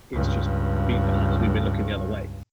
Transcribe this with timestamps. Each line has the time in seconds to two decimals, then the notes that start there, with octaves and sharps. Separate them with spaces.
0.13 C#2 G2